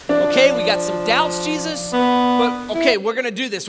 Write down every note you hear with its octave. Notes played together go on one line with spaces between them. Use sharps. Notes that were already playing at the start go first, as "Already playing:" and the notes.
F3 D4
B3
E4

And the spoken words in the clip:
okay, we got some doubts, Jesus, but okay, we're going to do this.